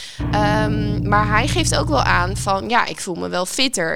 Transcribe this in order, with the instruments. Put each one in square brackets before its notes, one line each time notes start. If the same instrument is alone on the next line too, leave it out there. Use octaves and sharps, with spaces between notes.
[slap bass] F1 A#1 E3 D4